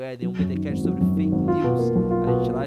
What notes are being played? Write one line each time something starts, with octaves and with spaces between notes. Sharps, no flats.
F#3
F#2
D#3
G#1
F#3
F#2
D#3
G#1
F4
B2
A#3
B1
F4
B2
A#3